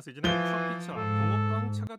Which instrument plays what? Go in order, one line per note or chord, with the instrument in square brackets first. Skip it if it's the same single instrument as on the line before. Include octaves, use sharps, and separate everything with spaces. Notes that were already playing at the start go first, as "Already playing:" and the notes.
[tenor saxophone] E3 [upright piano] F3 G7
[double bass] G#2 [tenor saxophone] A4